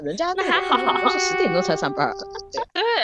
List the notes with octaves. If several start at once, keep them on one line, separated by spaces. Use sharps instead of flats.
F#4 G4